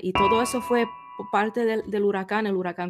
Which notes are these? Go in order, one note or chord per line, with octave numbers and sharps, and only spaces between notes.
B5 C#6 D7 E7 F7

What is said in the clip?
y todo eso fue parte del, huracán, el huracán